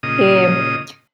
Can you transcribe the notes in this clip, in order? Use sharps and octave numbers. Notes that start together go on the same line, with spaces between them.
A#2 C#3 D#5 D#6